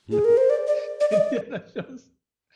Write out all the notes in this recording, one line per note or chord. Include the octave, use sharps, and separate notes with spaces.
G#4
A#4
C5
D5
D5
D5
D#5
D5